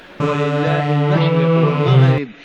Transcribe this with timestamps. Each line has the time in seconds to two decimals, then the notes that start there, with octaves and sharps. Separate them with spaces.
0.20 D3
0.67 D3
1.15 E3
1.63 D3
1.87 C3